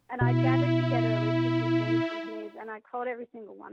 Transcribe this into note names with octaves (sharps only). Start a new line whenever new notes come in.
B2 E4